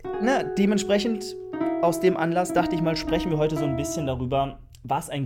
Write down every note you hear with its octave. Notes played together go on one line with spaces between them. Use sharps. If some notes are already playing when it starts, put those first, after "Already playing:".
F#4
G#4
D#4
E4
E4
D#4
D#4
E4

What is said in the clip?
na, dementsprechend, aus dem Anlass, dachte ich mal, sprechen wir heute so ein bisschen darüber, was ein